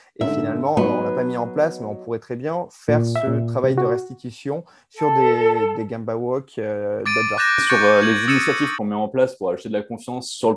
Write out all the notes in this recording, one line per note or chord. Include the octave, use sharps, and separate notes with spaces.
G#2 D3 E5
F#3 B3 D#4
A#2
E5
A#2
C3
F#4
A4
D6 A6 D7 D#7
D6 F#6 G6 A6 A#6 E7
C#6 F#6 G6 A6 C#7
G#6 F#7
D#6 E6 A6 C#7 D#7 E7